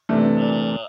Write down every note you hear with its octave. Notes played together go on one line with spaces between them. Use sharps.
C3 E3 A3 D4